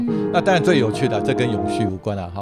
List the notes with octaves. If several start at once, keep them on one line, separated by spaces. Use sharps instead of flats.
D#3 G#4
G#2
G#3 G#4
G#2
D#3 F4
G#2 G#4
G#3 F4 A#4
G#4
G#2 F4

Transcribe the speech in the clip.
嗯、那当然最有趣的，这跟永续无关了哈。